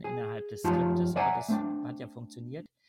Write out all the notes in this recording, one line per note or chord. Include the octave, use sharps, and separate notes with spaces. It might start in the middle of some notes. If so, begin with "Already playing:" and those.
G#4
F#2 F3 D#4 F4 G4 A5
D5 E5 F#5 G#5 A#5
A3 C4 D4